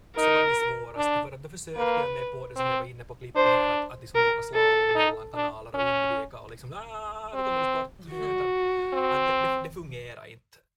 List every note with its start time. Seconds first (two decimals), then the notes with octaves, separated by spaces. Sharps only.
0.17 D#4 A#4
0.97 D4
1.76 A#3 B4
2.56 C4
3.36 D4 C5
4.15 A#4
4.55 A4
4.95 D#4
5.35 D4
5.74 C#4
7.34 C4
8.13 F#4
8.93 C4